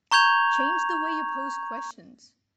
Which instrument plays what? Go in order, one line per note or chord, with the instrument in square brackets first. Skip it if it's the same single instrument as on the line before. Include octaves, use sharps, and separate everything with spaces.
[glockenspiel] A#5 C#6 G6 G#6 F7